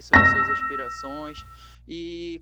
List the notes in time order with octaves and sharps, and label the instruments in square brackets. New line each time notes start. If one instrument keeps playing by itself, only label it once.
[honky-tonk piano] E6 A#6